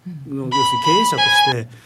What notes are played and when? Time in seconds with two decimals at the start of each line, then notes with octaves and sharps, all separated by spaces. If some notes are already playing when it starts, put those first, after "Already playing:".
0.52 B5
0.84 B5
1.17 G#5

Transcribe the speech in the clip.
の要するに経営者として